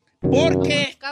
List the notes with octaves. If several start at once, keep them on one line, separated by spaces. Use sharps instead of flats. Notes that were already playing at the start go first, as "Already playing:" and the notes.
F#2 C3 D#3 F#3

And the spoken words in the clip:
Porque,